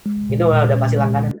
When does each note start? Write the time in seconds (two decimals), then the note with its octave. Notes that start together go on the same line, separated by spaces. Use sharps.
0.06 G#3
0.29 A#2
0.52 A#2
0.75 C#4
0.98 G#3